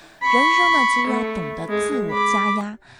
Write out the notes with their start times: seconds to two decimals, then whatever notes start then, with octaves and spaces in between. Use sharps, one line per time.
0.22 B5 C#6
1.06 A3
1.68 G#3
2.10 B5 D6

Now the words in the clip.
人生呢其实要懂得自我加压。